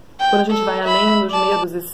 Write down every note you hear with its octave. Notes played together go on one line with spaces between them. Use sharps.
G5
A4
E5 B5
D5 A5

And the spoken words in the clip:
quando a gente vai além dos medos